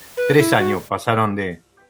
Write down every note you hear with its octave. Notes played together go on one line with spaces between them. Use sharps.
B4
E4
F#4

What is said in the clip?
Tres años pasaron de,